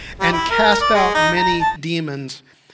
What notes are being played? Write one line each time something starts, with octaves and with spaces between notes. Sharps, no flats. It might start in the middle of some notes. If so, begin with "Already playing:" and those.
G3
E4
A#4
D5
G#3
D#4
A#5
A5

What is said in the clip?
and cast out many demons.